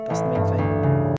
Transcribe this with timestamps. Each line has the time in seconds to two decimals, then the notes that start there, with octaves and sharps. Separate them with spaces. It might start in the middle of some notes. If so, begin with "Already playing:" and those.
Already playing: A3
0.10 A1
0.35 G2
0.58 D2
0.83 C#3